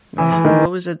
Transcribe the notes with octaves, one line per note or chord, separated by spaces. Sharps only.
E3
E3
D#3